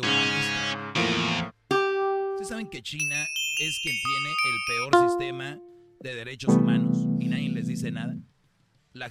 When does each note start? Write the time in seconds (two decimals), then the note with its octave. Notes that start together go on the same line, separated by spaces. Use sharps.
0.03 G#2 C#3 C#4
0.96 E2 A2 F3 A#3
1.71 G4
3.00 E7
3.15 D#7
3.36 G7
3.57 F7
3.87 C#7
4.05 D#6
4.39 D7
4.67 D#7
4.93 F4
6.47 C3 E3 G3 A3 B3